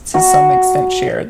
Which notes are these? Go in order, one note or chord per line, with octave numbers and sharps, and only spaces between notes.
F#4 A#5